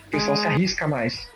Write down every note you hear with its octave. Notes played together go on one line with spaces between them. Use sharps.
G#3